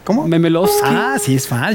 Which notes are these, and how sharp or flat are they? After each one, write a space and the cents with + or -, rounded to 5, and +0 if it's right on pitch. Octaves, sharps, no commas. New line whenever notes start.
G#4 -15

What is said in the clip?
¿cómo? Memelowski. Ah, sí es fan.